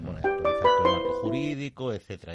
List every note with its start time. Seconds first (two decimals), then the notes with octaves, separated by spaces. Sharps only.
0.24 G4 B4 G5
0.44 E4 D5 D6
0.64 B4 B5
0.84 E4 C5 C6
1.05 B4
1.26 E4